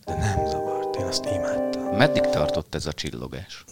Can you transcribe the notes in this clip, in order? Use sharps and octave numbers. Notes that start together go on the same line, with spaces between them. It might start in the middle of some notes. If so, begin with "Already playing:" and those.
G#3 G4
D#3 G4
G#3 B4
C3 C5
D3 D5
C4 D5
C4 D5
D3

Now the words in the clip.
De nem zavart, én azt imádtam. Meddig tartott ez a csillogás?